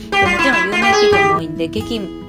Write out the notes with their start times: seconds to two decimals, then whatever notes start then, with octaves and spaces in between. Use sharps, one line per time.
0.12 G4
0.25 F4
0.39 E4
0.53 E4
0.72 F4
0.82 G4
0.92 G#4
1.12 G4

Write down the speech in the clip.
でもちろん有名企業も多いんで激